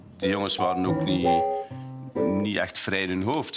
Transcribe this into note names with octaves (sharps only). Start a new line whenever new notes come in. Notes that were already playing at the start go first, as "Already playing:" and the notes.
A#4 B4 E5
F#5
D#2 D#3 E3 C#4
G#4 B4 C#5 F5 G5 A5
C3
E4 G4 A4 A#4 C5 D5